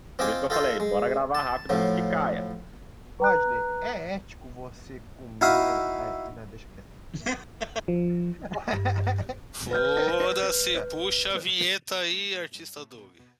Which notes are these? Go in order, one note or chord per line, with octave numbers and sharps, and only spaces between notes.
C4 F4 D#5 G5 G#5 D6
F4 A4 D#5 G5 A#5 C6
G#3
A5
A2 F3 F#3
B4 A#5 F#6
D#4 E4 F#4 F5 B5 D#6
F3
G2
B4 F6 G6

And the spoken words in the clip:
Por isso que eu falei, bora gravar rápido antes que caia. Rodney, é ético você comer. A... Não, deixa quieto. Foda-se, puxa a vinheta aí, artista Doug.